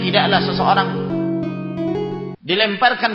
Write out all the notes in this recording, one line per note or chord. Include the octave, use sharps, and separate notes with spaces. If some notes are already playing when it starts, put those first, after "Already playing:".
Already playing: C#3 F#3 A#3
D#4
F#4
F#4
G#4
A#4
A#4
G#4
E4
D#4
E4
F#4
G#4
F#4